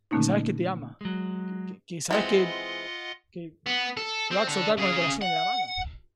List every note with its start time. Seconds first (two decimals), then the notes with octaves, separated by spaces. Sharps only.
0.11 A#2 D3 A3 A#3 C#4 D#4
1.01 F#3 G#3
2.11 E3 G#3 C4 F4 D#5 F#5
3.67 B3
3.97 A4
4.31 C4
4.48 D4 A4
4.78 C#3 G#4
5.21 F#5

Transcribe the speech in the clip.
Que sabes que te ama, que, sabes que, te va a exhortar con el corazón en la mano.